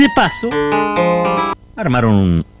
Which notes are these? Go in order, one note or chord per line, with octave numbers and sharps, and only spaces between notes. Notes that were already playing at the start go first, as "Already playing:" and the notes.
A#5
B5
D3
G#3
F3
G3
E4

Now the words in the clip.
de paso, armaron